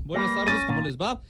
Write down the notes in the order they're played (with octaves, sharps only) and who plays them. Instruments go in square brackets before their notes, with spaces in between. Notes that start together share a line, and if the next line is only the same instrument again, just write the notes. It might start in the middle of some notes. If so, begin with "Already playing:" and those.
[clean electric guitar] G3 A#3 B4 [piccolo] A#6
[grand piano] C#4 A6 D#7
[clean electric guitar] A#2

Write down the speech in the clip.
Buenas tardes, ¿cómo les va?